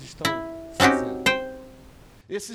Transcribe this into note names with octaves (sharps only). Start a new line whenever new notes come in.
E4
C4 C#4 D#4 F#4 G4
C5 G5